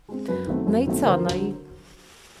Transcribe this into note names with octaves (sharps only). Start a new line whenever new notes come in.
G#3 C4
F#2 B4
D#3 F#3 A3 C4
F#2
D#3 F#3 A3 C4
D2 A#4 C5
D3 F#3